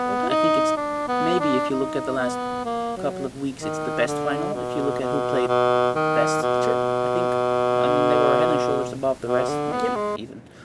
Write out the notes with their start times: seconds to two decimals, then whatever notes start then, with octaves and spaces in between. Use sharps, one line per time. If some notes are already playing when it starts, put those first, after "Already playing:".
Already playing: B3
0.30 D#4
0.77 D4
1.08 B3
1.40 D4
1.71 D#4
2.18 B3
2.65 A#3
2.97 F#3
3.60 D#3
4.07 D3
4.54 B2
5.01 B2
5.48 B2
5.95 D#3
6.42 B2
9.25 B2
9.49 D3
9.72 B3
9.96 G#3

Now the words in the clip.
Mhm. I think it's maybe if you look at the last couple of weeks, it's the best final. If you look at who played best, Sure. I think, I mean, they were head and shoulders above the rest, maybe Yep. even.